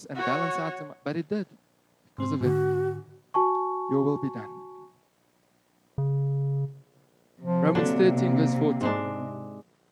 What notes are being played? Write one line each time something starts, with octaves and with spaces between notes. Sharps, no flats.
F#4 C#5
G#2 C4 C6
G#2 D3 F#4
F#4 G#5 A5 C#6
C#3
C3 F3
D3 F#3 A#3 D4
G#2 G#3 D4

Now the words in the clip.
and balance out, but it did because of him. Your will be done. Romans 13, verse 14.